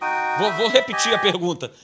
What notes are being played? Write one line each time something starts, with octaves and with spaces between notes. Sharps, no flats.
D#4 F#4 G5 D#6
E5 B5
G4 D#5 G#5